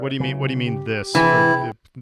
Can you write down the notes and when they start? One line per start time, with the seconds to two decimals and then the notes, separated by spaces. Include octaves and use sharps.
0.20 G#1 C#3 E3 F#3
0.65 G4
1.15 C3 E3 E4 G#4 G5